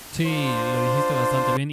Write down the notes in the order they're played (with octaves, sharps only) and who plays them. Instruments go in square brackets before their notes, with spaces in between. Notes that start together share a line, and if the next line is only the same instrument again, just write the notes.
[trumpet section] D4 F4 C5